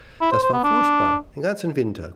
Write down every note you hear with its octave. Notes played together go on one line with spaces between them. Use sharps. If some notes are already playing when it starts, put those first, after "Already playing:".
E4
C5
C5
B3
D4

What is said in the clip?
das war furchtbar. Den ganzen Winter.